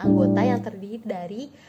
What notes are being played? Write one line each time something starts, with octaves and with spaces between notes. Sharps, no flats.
A2 G3 D4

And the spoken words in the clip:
anggota yang terdiri dari